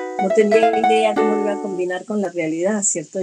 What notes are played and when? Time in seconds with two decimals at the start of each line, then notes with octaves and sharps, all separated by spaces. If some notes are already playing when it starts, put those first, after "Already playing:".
Already playing: D#4 F#4 B4
0.19 F#5
0.30 E5
0.41 E5
0.51 E4 A4 E5
0.63 F5
0.73 F#5
0.84 F#5
1.16 D4 F#4 A4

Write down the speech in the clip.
no tenía idea cómo lo iba a combinar con la realidad, ¿cierto?